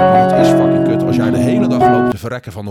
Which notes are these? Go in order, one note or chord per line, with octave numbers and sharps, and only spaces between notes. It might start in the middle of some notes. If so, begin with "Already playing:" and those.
Already playing: C#3 F#3 F#4 C#5 F#5
C#3 F#4 F#5
D#5
C#3 E4 E5
C#3
C#3
B2
B2
G#3
B2 F#4 F#5